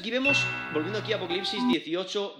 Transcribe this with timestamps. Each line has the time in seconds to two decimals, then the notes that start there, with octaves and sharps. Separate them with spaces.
0.25 B1 E7
1.30 G4
1.57 B3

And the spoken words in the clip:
aquí vemos, volviendo aquí a Apocalipsis 18,